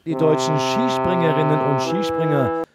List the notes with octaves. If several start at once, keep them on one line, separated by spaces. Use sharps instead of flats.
C3
E3